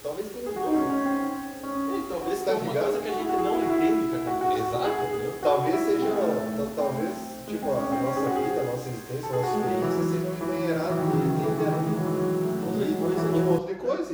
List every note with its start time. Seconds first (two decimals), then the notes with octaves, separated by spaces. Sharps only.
0.46 G#4
0.56 F#4
0.66 D#4
0.75 C#4
0.90 C#4
1.05 C4
1.63 C#4
2.21 F#4
2.80 G#4
2.95 G#4
3.09 F#4
3.19 E4
3.29 F#4
3.38 G#4
3.53 E4
3.62 F#4
3.70 E4
4.27 F#4
4.41 F#4
4.55 F#4
4.85 G#4
4.99 G#4
5.13 G#4
5.43 F#4
5.73 E4
6.02 C4
6.16 A3
6.31 A3
6.46 A3
6.80 C4
6.89 A3
7.48 G#3
7.62 C4
7.77 C#4
7.92 C4
8.06 C#4
8.16 G#4
8.26 F#4
8.36 G#4
8.50 G#4
9.23 A4
9.33 G#4
9.43 F#4
9.53 G#3
9.67 F#3
9.82 E3
10.41 E3
10.81 F#3
10.90 E3
10.99 D#3
11.13 C#3
11.28 D#3
11.43 E3
11.57 D#3
11.72 E3
11.87 G#3
11.95 F#3
12.05 E3
12.14 F#3
12.44 A3
12.62 F#3
12.74 G#3
12.89 F#3
13.03 E3
13.10 F#3
13.17 E3
13.25 F#3
13.32 E3
13.38 F#3